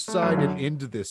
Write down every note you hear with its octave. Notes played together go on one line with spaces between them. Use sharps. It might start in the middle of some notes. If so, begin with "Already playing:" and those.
A3
F#2
D3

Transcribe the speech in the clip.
side and end this